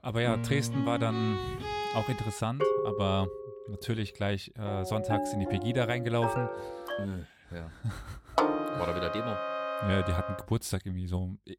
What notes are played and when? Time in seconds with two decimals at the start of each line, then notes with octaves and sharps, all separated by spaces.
0.22 A#2
0.70 C#4
1.11 F#4
1.61 G#4
2.60 G4 G#4 C5 C#6
4.66 F#3
5.10 D4
5.45 C#4 F4
6.22 G4 A4 C#5 G#5 A#5
6.36 B4 G5
6.88 D5 C#6
8.38 D3 D#3 F3 C#4 C5 D#5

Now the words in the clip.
Aber ja, Dresden war dann auch interessant, aber natürlich gleich äh, sonntags in die Pegida reingelaufen. Ja. War da wieder Demo? Ja, die hatten Geburtstag irgendwie so,